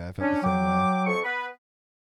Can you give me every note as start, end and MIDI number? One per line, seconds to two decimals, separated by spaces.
0.20 0.41 61
0.20 0.41 62
0.43 1.15 54
0.43 1.02 79
0.43 1.02 86
1.06 1.21 41
1.06 1.21 85
1.24 1.46 59
1.24 1.46 71